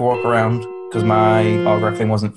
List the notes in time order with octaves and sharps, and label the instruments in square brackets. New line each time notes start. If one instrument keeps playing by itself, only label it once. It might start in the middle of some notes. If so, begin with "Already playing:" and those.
[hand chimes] F#4 A#4
[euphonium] F3 [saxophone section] F4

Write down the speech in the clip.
walk around because my autograph thing wasn't